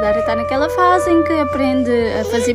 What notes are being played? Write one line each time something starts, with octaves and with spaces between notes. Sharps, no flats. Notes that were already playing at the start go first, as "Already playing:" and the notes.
Already playing: D#5
D5
B4
D5
D5
B4